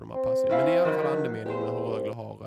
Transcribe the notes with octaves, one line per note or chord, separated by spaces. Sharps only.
C4
C#4 E4 F5
D#3 F3 F#3 B4
E2 G4 C5
C2